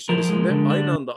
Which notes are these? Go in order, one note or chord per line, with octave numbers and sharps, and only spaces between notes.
F3 A#4
G#3
D3
D4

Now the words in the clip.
içerisinde aynı anda